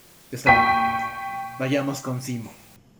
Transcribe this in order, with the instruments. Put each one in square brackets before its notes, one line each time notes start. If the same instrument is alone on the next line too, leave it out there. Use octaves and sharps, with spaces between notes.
[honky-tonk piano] G5 C#6 B6 D#7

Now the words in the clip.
está bien. Vayamos con Simo.